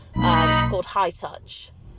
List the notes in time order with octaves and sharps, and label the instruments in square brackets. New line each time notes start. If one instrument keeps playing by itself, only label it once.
[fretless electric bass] B1 A#3 [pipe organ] D#4 B5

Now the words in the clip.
uh, which is called high touch.